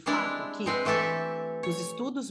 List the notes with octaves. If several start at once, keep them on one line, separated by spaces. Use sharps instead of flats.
G3 G#3 C4 D4 E4
G#3 C4 B4
E3 A3 G4 A4 E5
C#5